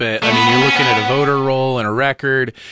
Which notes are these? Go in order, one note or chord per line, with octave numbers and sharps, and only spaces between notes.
A3
B3
B3
C#4
B3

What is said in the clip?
uh, I mean, you're looking at a voter roll and a record